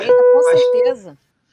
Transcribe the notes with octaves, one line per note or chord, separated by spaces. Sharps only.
B4